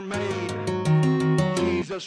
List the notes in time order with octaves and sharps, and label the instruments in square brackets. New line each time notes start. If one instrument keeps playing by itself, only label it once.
[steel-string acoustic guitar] G#2 [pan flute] F#4
[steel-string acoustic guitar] A#3
G#2
F#3
[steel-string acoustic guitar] D#3 [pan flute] F#4
[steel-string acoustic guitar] C4
D#3
F#3
[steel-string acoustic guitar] F2 [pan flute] F4